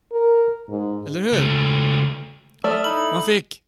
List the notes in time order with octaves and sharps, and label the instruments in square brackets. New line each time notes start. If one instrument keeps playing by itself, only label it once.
[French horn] A#4
G#2
[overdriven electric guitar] C#2 A3
[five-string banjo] A3 D5 [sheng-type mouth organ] E5 D#6 F6
[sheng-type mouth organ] D#4 E4 [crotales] F#7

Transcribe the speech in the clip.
Eller hur? Man fick